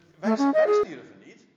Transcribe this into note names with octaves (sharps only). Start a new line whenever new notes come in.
A3
C#4
D#5
G#4